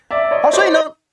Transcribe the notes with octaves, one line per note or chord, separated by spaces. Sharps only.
D5 E5
C#5 D#5
C5 D5